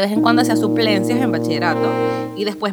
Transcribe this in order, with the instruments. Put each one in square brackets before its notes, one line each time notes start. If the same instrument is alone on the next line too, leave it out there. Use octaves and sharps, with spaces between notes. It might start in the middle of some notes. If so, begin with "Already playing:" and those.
[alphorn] A#2 [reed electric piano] D#4
[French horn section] F#2 C4 A#4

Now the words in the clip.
vez en cuando hacía suplencias en bachillerato y después